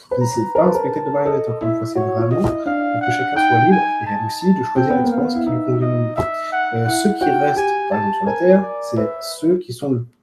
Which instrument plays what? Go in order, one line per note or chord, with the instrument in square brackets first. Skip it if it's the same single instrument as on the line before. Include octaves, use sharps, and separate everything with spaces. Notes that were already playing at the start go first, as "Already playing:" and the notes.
[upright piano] B4
[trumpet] A#5
[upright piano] A#4 [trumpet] A5
[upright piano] B4
A#4
[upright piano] A4 [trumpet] D#5
[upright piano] E4 [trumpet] E5
[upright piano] F#4 [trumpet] C#5
[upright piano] F4
[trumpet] D#5
[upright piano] E4
[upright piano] D4 [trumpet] F5
[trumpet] F#5
[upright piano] D#4 [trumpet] G5
[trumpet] G#5
A5
A5
[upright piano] C4 [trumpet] G5
[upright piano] B3
A#3
[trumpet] F5
[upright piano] B3
E4
[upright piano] D#4 [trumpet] E5
[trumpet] D#5
E5
F#5
[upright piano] E4 [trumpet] F#5
[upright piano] F#4 [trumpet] G5
[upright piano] G4 [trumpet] G#5
[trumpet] A5
[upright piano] A#4 [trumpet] G#5
[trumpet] D5
[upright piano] B4 [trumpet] E5